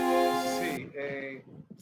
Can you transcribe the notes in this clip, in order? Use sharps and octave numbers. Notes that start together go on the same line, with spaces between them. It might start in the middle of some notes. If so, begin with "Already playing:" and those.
Already playing: C4 F4 G#4
F5